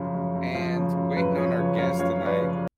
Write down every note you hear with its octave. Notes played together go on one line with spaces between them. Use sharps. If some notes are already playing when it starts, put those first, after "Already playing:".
Already playing: F#2 C#3 F3
F#2
F#2
F3
C#3
F#2
F#2 B4
F3 C#5
C#3 C#5
F#2 C#5 F5
F#2 C#5 F5
F3
B4 D5
C#3